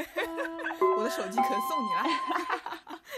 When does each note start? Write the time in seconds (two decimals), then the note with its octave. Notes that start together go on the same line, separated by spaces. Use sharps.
0.15 E4
0.81 F#4 E5
1.38 G5 C6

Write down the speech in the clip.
我的手机壳送你啦。